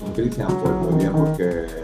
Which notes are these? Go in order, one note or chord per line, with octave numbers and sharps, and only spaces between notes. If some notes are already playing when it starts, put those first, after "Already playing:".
Already playing: G#3
F#3
F#3
E3
D#3
C#3
D#3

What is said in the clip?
Con Cristian, pues muy bien, porque